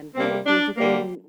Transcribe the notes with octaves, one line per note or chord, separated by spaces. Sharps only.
C3 G3 A#3 C4
D4
D3 G3 A#3